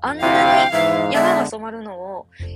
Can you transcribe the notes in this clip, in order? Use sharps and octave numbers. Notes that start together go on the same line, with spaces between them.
D2 C3 E4 F5 G5
G#2 E3 E5
D3 G#3 B3 E5